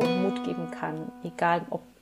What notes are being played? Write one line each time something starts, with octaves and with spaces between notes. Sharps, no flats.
B3 C#6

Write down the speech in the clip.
und Mut geben kann, egal ob,